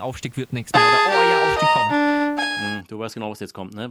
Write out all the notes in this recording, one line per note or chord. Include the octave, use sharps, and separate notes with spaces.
G#4 A5
G4 A#4
D#5 A#5
D4
G#5